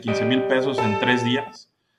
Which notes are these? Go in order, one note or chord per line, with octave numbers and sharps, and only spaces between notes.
G4 D5 D#5
A4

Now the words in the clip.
15 mil pesos en tres días,